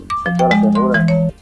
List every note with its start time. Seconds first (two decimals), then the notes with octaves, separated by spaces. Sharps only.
0.10 D6
0.26 F3
0.39 G5
0.51 G#3
0.75 C6
0.94 E3
1.08 C#5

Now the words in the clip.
con todas las cerraduras